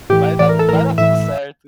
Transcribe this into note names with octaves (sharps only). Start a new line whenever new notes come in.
A2 E3 G4
A2 E3 D5
A#4
A4
A2 E3 A#4
A2 E3 E5